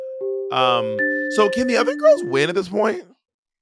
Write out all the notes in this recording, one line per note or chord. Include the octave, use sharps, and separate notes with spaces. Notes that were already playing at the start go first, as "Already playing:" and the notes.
Already playing: C5
G4
C5
D4 A6
C5
D4
F4